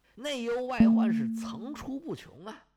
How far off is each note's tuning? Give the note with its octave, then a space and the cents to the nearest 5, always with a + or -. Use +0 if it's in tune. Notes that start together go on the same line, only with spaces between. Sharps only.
A3 +40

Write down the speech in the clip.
内忧外患是层出不穷啊！